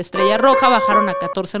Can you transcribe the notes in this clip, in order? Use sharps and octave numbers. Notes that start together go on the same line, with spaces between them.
C5 D5
C5
C#5 D5 C#6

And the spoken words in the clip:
Estrella Roja bajaron a 14